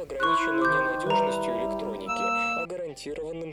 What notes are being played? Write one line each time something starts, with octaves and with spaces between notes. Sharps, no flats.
E4 C5 C#6 F#6
D#3 D6 G6
G3 E4 B4 A#5
A#3 E6